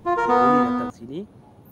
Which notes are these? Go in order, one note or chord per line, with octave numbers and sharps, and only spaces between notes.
F4
A#4
B3